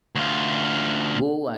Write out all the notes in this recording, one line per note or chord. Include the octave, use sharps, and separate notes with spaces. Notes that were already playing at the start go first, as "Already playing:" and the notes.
D2 F4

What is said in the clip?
ಗೋವು ಆ